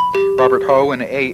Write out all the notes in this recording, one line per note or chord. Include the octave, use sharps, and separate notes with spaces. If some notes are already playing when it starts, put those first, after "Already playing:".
Already playing: B5
G4
G4